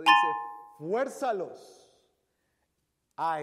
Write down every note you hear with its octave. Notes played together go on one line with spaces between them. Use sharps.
G#5 A#5 C6 A6 D#7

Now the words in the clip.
dice, fuérzalos a